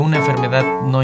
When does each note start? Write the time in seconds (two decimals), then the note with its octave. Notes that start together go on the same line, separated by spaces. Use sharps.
0.14 F#2 A4
0.37 G#4
0.60 F#2 A4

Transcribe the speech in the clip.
una enfermedad no